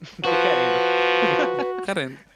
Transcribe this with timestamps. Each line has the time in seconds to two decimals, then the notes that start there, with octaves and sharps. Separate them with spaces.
0.25 F3 F#4 B4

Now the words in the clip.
tô querendo. querendo.